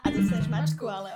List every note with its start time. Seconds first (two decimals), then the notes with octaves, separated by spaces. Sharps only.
0.05 D4
0.17 G3
0.28 F3
0.40 D#3